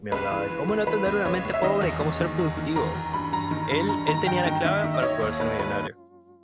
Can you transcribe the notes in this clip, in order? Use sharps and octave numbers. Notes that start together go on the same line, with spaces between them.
C#2 B4
E3
E3
C#2
E3 B4
C#2
C#2 C#5
C#2
E5
D#3 D#5
E2
E2
D#3
E2
D#3
E2 A#5
E2
G2 B5
G2 A#5
D#3
G2 B5
G2 A#5
D#3 A#5
G2 G5
D#3 G5
D#3 E5
D#3
D#5
D#3 C#5
D#2
D#2 B4
D#3 B4